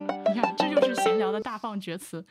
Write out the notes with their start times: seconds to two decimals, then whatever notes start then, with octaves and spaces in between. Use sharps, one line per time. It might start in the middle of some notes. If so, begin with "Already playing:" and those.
Already playing: G3 D4
0.09 F#5
0.26 E5
0.43 A5
0.60 G3 C4 A5
0.77 D5
0.82 C5
0.98 G4
1.06 A4